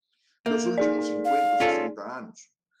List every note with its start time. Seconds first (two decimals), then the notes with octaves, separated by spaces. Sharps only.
0.46 A#3 A#4
0.78 D#4 G#4 D5
1.25 F5
1.60 C#4 F4 A4